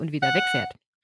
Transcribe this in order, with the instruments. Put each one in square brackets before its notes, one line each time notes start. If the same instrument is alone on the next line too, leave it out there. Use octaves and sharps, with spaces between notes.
[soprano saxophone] F#5